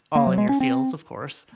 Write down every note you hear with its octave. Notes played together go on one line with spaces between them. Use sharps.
A#3
F#3
G#3
C#4
C4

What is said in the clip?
all in your fields, of course.